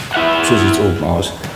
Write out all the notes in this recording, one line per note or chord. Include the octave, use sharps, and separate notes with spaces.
E4 E5 F#5